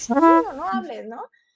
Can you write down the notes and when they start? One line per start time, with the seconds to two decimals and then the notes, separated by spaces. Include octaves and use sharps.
0.09 A#3
0.15 C#4
0.21 E4